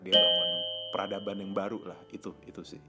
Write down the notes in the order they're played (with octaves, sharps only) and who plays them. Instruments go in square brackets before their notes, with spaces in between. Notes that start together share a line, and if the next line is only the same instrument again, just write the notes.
[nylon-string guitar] C5 D#5 G#5 [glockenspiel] F#7 G7